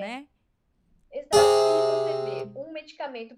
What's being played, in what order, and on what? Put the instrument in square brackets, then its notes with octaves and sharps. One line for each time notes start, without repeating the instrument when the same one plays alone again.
[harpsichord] C3 G#4